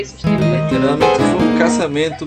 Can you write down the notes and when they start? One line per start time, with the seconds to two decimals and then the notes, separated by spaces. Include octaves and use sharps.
0.24 E3 G#3
0.38 D#3 D#5
0.71 G3 C4
1.01 G#4 A4 B4 C5 F#5 G#5
1.19 B2 F#3 G#3 D4 E4 G#4
1.40 A#3 D#4